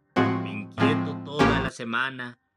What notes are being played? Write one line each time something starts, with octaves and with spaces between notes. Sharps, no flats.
A2 F3 G#3 C4 F#4
A2 F3 G#3 C4
A1 A2 F3 A#3 C#4 G4